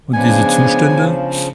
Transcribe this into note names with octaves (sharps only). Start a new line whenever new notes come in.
C#3 F3 G#3 B3 D4 G#5